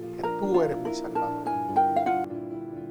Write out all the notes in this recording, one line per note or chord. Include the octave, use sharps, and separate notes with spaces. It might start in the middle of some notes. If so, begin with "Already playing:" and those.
A#4 A#5
F4
A#4
A#4 A5
A#4 G#5
A#4 G5
F5
F4 F#5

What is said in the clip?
que tú eres mi salvador.